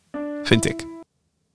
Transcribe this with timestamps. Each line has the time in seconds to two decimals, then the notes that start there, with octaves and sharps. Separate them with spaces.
0.14 D4
0.51 E4